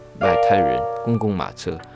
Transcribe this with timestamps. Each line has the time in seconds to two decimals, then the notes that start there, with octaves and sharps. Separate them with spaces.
0.21 A#4 D5 F5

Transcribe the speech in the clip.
卖胎人、公共马车。